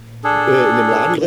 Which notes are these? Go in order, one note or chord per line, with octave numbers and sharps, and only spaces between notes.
D4 G#4 A4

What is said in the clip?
äh, in dem Laden klar.